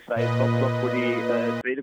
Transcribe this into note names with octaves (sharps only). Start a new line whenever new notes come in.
A#2 B4 D#5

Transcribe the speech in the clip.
vrije trap vlak voor die tweede